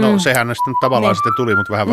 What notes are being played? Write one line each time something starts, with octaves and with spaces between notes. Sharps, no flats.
A5
B5
B5
C6
D6
D6
E6
F6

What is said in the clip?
No sehän sitten tavallaan niin. sitten tuli, mutta vähän niin.